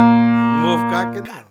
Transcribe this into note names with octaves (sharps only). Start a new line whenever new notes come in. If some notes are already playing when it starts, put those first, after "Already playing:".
Already playing: A#2 A#3